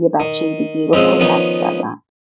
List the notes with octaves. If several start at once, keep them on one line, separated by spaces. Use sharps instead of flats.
D#3
F3 G#3 C4 C#4 D#4
D#3 F3 B3 C#4 D#4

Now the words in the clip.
یه بچه دیگه رو کتک زدن.